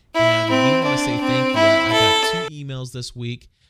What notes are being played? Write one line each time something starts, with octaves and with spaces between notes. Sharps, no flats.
E4
C4
D4
C4
E4
A4